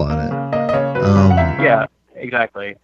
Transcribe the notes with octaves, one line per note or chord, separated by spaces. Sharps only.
A#3
C#3
A#3 D#5
D#5
C#3 C#5
F#3 B4
C#3
F#5
C#2 E5
C#3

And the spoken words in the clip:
on it. Um, yeah, exactly.